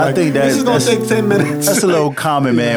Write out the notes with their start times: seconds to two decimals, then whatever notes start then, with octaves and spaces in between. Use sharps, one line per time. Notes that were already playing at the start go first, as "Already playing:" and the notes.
Already playing: D4
0.12 C4
0.33 A3
0.51 C4
0.72 B2
0.91 A3
1.11 B2
1.30 D3
1.49 D3